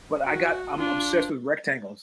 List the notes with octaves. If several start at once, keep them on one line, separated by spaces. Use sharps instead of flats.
F#4
D4 F4